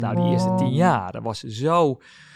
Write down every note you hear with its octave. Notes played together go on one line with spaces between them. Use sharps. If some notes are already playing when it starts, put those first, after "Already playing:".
Already playing: A#2
F3
F#3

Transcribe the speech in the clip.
Nou, die eerste tien jaar, dat was zo